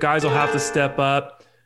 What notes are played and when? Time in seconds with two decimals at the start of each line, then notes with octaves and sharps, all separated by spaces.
0.21 A4
0.28 A#3
0.34 G#4
0.40 C5
0.47 D4